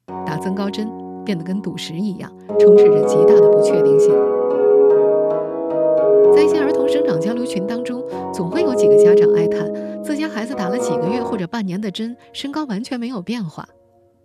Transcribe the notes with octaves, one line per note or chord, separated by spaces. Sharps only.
F#2 F#3
G#2 G#3
B2 B3
C#3 C#4
D#3 D#4
C#3 C#4
B2 B3
C#3 C#4
D#3 D#4
E3 E4
D#3 D#4
C#3 C#4
F#2 F#3
E3
F#2 F#3
G#2 G#3
B2 B3
A#2 A#3
F#2 F#3